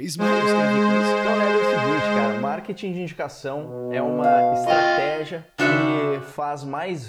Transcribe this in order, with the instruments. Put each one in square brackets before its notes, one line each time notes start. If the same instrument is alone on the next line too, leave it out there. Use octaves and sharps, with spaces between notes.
[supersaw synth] G#3 C5
[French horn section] B2
[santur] F5
[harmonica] F4 D#5 F5 [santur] G5 C6 C#6
[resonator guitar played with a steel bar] C#3 D4 F#4 C5 E5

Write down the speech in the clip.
Smiles tem a ver com isso? Então, Nelly, é o seguinte, cara, marketing de indicação é uma estratégia que faz mais